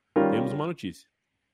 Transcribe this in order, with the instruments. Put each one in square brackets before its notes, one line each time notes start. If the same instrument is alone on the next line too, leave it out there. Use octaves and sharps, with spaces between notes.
[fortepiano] D#3 G3 C#4 F4 A#4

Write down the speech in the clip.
temos uma notícia.